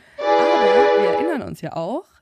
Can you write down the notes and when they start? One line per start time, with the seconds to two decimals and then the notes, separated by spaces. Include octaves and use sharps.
0.21 E4 G#4 B4 D5